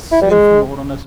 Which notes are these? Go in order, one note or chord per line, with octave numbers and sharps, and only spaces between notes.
E4
G3
G#3